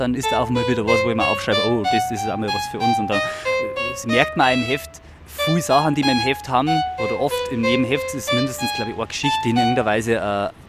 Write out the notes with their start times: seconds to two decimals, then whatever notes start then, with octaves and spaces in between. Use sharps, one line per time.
0.23 A4
0.55 B4
0.87 C5
1.20 C#5
1.52 D5
1.84 F#5
2.16 G5
2.48 G#5
2.81 G5
3.12 D#5
3.45 C5
3.76 C#5
4.09 D#5
4.41 E5
5.38 D5
5.70 G#5
6.03 G#5
6.67 F#5
6.98 C5
7.30 B4
7.63 C5
7.95 C5
8.27 D5
8.59 G#5
9.23 A5
9.56 F#5